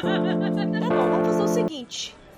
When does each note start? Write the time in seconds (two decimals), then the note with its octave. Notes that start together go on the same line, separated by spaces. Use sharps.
0.03 F3 A3 D4
0.90 F3 A3 D4